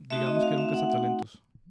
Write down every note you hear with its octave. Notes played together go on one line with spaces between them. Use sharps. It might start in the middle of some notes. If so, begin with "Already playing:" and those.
A3 C4 D#4 F#4 E5
D#5
F5
E5
F#5
F#5